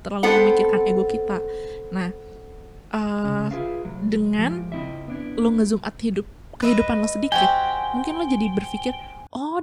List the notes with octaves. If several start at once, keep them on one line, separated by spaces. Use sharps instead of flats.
B3 C4 A4 F#5
C2 C#3 C#4
F4 G#4 B4 E5 F5
C2 A2 F#3
A2 F3 G#3 G4
C#2 C4 E4 D#5 E5
B3 D4 E4
B4 D#5 E5
C4 F#4 G4 G5 G#5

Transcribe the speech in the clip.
terlalu memikirkan ego kita. Nah uh, dengan lo ngezoom out hidup kehidupan lo sedikit mungkin lo jadi berpikir oh